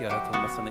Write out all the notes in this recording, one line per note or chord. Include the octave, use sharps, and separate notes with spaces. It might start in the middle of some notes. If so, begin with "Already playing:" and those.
Already playing: E4 B4
F#3 G4
B3 F#4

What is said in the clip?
yaratılmasını